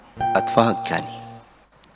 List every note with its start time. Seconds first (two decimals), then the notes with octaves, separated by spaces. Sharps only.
0.17 A#2 G5